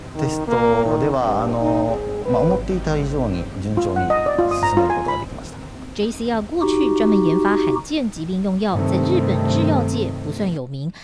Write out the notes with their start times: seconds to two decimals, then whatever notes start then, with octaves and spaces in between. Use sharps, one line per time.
0.15 D#3
0.48 A#3
0.86 D#3
1.22 G2
1.60 D#4
1.90 G#4
2.25 B4
3.77 F4
3.96 F#5
4.10 D#5
4.26 D5
4.39 F4
4.51 D#6
4.63 A#5
4.77 F4
4.90 G#5
5.08 B5
6.62 D#4 F#4 G4
8.71 G2 C3 D#3 A3 C4